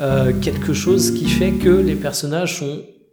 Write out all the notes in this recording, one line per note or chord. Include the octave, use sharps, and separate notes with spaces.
A1 G2 E3 G3
F2 C#3 G3
A2 E3 A#3 C#4 F4
C#2 C#3 E3 G3 A#3
C#2 C#3 G3 D4